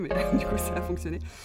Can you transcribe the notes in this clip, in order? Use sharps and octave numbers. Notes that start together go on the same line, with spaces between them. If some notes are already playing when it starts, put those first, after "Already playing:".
G1 F3 G#3 C#5 D5
D#2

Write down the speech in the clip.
mais du coup ça a fonctionné.